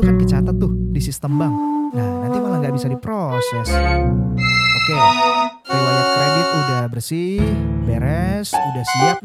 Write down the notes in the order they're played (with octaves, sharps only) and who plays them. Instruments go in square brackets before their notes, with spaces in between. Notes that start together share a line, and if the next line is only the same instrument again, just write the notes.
[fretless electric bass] A#1 F#3
[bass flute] D4
B3
[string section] B4
C#2 F3 C#7
B1
E6 C7
B3 E5 A#5 D#6
[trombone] C#4 [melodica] F#4 F#5 [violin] F6
[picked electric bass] D2 A2 E3
[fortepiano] F#5 G#5 A5
[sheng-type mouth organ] F#5 C6 F#6
[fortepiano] G4 G5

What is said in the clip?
kan kecatat tuh di sistem bank. Nah nanti malah nggak bisa diproses. Oke, riwayat kredit udah bersih, beres, udah siap